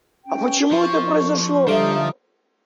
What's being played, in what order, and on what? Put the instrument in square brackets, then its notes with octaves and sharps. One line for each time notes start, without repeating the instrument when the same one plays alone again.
[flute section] C#4 G5
[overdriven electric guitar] F3 [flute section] C#6
[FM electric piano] D3 F5 D6 [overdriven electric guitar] F3 [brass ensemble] G3 E5 [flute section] D#4 A4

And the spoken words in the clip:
А почему это произошло?